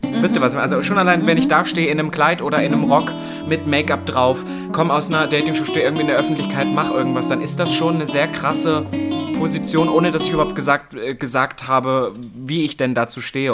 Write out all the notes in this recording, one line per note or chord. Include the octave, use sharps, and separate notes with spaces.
C#3 C4 D4
A3
C#3
F#3
F#3
D#4
D#4
F#3
F3
F3
B3
G#3
E3 C#4 D#4
B3
G#3 D4 E4
G#3
F#2
F#2
F#3
F#3
F#4
C#4
G#3
F#4
G#2 D4 E4
D4
D#4 F4
D4
E4 F#4
G#2
D#3 D#4 F4
A#3 D#4 F4
G3 D4 E4
G3 D#4 F4
C#4 D#4 F4
F3
C#4
C#3
C3 D#4 F4
E3
G#3 D4 E4
C3
A#3 C#4 D#4
G2
A#3 C#4 D#4
F4
D#3
E4
D#4
G3 C4 D4
A#3
D#3 D#4 F4
G3
D4 E4 F#4
D4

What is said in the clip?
Mhm. Wisst ihr was? Also schon allein, mhm. wenn ich mhm. da stehe in einem Kleid oder in einem mhm. Rock mit Make-up drauf, komme aus einer Dating-Show, stehe irgendwie in der Öffentlichkeit, mach irgendwas, dann ist das schon eine sehr krasse Position, ohne dass ich überhaupt gesagt, äh, gesagt habe, wie ich denn dazu stehe.